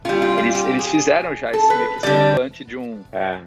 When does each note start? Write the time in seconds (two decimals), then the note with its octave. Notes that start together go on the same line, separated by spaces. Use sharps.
0.05 A#2 G3 F4
0.22 F4
0.38 F4
0.55 G4
0.79 G#4
1.53 A4
1.70 B4
2.03 D3 G3 D5